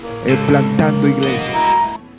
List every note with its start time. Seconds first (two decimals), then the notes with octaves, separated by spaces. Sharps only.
0.02 A#3
0.30 C#2 A4
0.77 A#3
1.24 F#4 D#5
1.54 E4 A#5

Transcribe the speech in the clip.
eh, plantando iglesias.